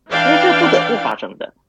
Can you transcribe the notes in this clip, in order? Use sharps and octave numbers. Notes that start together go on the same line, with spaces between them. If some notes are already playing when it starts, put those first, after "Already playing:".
E3 D4 D5 F5 G5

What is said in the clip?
因为这是不得不发生的。